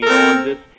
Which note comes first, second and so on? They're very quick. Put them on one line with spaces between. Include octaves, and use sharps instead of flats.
A#4 A4 C4